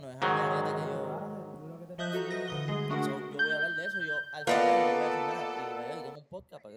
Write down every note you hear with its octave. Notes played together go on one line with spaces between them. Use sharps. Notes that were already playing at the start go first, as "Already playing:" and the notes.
G#2 D#3 F#3
F3 D#5 E5 D#6 F#6 G6
F#4 A4 A#5
B4 A#6
D3 D#6 G7
G#3 G#4
A3 D4 F#4 G#4 A#4 F#5
G6
A#3 B3 F4 A4 B4 D5 D#5 A5